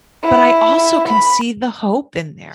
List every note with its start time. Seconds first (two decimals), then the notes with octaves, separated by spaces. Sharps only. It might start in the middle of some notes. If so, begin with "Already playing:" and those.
0.23 E4
1.08 B5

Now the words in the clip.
but I also can see the hope in there.